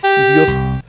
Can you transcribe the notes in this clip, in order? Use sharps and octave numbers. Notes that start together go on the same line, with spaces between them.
G4
C2